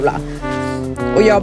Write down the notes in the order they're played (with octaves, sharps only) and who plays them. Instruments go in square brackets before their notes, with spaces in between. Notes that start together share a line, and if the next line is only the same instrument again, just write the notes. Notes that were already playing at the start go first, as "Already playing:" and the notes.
Already playing: [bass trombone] D3
[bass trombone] C3 [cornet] D4
[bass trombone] B2 [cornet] C#4